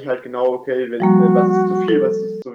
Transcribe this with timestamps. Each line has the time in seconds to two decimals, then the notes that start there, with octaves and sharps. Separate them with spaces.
1.00 F3 G3 A#3 F#4
1.88 A4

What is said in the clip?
ich halt genau, okay, wenn, äh, was ist zu viel, was ist zu